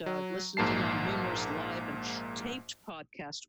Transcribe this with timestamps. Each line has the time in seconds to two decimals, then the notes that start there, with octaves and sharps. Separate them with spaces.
0.06 F#3
0.57 A#1 G#2 A#3 A5 C7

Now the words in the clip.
uh, I've listened in on numerous live and taped podcasts